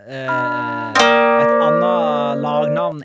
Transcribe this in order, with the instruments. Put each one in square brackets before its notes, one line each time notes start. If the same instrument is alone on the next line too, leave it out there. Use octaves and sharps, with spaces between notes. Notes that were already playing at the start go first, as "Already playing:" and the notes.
[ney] D4 [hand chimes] B5 F6
[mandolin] A#3 C4 [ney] D5 [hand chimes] G5 D#6 F6
[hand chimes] C5
[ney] D5